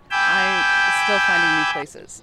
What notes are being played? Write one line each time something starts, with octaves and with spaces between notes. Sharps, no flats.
G5 G#5 B5 D6 E6 G6